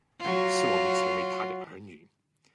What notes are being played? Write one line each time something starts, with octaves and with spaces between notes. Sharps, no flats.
F#3 F4